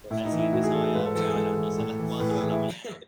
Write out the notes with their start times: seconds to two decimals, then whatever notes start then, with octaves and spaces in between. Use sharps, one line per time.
0.11 A2 E4
0.25 D#4
0.32 E3
0.39 E4
0.53 A2 F#4
0.63 G#4
0.74 E3 A4
0.84 G#4
0.94 G#2 B4
1.05 A4
1.15 E3 A4
1.26 G#4
1.36 G#2 A4
1.57 E3
1.78 A2
1.99 E3
2.20 A2 B4
2.30 G#4
2.40 E3 G#4
2.51 E4